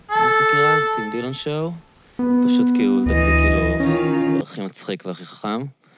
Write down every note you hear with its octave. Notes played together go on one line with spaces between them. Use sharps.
A4
B3
D2 E3 D#5
D#3 C#4 F4